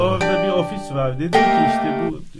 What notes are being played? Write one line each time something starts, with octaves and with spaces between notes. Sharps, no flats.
D4 G4 D5
A3 A#3 G4 A4 D#5 G5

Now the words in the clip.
Orada bir ofis var. Dedim ki işte bu